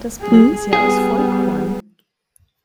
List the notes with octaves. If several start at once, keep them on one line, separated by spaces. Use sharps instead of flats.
G#4
G3 B3 G#4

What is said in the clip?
das Brot mhm. ist ja aus Vollkorn.